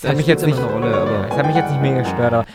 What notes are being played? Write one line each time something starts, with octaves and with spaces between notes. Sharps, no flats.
D2 C5
D3 F#3 A#3
D2 B4
C5
D3 F#3 A#3 C#5
C#5
G2 D5
E3 G#3 B3 G#5
G5
G2 F#5
E3 G#3 B3
F#2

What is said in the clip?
hat Vielleicht mich jetzt ja nicht, noch eine Rolle, aber ja, es hat mich jetzt nicht mega gestört, aber